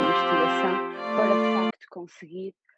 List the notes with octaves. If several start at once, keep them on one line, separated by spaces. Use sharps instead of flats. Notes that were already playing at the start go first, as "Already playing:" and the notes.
Already playing: F3 C4 G4 C5
A3 F4 D5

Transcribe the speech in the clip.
a investigação para de facto conseguir